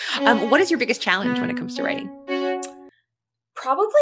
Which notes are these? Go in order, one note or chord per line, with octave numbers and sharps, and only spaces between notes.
C#4
B3
C#4
C#4 F#4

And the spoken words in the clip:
Um, what is your biggest challenge when it comes to writing? Probably